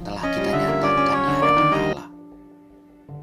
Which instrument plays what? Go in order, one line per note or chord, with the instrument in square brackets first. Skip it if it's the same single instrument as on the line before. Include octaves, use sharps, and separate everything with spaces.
[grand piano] C#4 [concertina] D#5
[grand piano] G3
[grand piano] D3 [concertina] E5
[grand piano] A#3
[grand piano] C#4 [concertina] D5
[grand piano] C#4
[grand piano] C#4 [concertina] C#5
[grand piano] D3
[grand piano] A#3 [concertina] D5
[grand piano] D#3
[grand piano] G3 [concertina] D#5